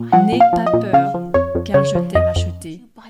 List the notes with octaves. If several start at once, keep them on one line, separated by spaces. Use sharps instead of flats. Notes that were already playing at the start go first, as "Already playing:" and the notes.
Already playing: A#2
F3 F#5
A#2
F5
F3
D#5
A#2
C#3 F5
F3
F2 C#5
F2
C#3 C#5
F3
F2 D#5
F2